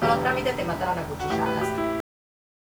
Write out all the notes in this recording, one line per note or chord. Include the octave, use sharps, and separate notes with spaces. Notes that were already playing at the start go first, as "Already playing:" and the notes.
E1 E2 D3 G4
F#4
A1 A2 E3 G4
B4
G4
E4